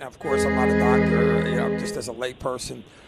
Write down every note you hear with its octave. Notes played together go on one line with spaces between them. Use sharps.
E2 G#3 C4 G#4 B4 D#5